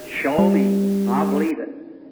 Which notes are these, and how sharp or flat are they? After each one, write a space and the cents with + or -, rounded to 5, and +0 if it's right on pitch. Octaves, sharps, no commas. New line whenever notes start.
G3 +15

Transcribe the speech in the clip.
Show me. I'll believe it.